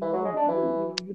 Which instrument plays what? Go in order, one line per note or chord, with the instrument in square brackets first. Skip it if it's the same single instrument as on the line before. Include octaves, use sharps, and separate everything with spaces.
[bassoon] E3
F#3
G#3
D4
E3